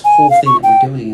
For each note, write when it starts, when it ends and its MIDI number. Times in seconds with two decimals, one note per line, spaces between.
0.05 0.30 80
0.30 0.40 77
0.46 0.57 85
0.63 0.83 79